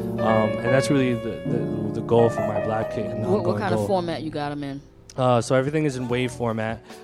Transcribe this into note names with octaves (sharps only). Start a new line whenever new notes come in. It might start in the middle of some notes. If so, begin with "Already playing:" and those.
Already playing: A#2 F#3 A3
D5
C#5
C#5
D3 F3 G#3
D#5
D5
E5
D#5
D#5
D5
D#5
A#2 G3